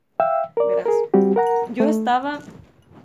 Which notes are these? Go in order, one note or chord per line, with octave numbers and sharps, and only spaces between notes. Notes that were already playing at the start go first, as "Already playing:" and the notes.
E5 F5 G5 E6
A#4 D5
G#4 A#4
G3 C4 F#4 G4
A#4 F#5 A#5
A3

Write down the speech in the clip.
Verás, yo estaba